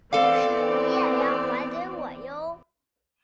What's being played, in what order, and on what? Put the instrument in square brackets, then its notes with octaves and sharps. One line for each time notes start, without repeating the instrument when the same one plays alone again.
[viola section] E3 B3 C4 [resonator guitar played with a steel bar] A4 F5 [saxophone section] D5